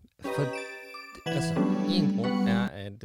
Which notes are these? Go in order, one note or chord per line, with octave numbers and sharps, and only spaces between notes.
C#4 G4 B4 D#5 A#5
A6 D7 E7
D6
E3 B4 F#5 G#6 E7 F#7
F#3 G3 A3 B3 C#4 D4
G3 B3 B4 F#5 C#6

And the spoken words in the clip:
for altså, en grund er, at